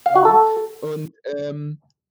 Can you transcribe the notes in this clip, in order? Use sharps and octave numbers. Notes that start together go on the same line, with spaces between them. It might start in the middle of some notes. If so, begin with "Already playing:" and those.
F5
F#4
A4